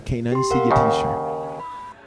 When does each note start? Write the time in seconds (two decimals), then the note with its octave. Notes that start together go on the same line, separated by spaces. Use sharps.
0.32 G4 C6
0.51 A#4 F5 F#5
0.71 D#2 C#3
1.60 B5